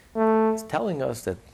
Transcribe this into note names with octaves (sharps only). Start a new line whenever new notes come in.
A3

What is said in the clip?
is telling us that